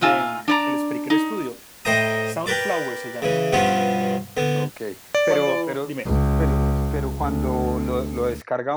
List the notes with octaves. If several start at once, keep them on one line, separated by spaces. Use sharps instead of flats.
A#2 D#4 F4 E5 G#5
D4 D5 A#5
D#4
A2 C5 D#5 G5 A#5 D#6
G4 A#4 B4 D5 D6
C#3 E3
G2 B2 F3 B3 C#4 F4
D3 B3
D5
C#2
D2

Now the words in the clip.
de mm, el Spreaker Studio. Soundflower se llama. Ok, pero, Cuando- pero, dime. pero, pero cuando lo, lo descarga